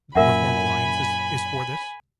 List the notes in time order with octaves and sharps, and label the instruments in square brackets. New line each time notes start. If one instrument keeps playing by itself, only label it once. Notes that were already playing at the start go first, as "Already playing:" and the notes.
[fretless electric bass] F#2 A#2 [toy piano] A#4 E5 F#5 [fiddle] G#5 B5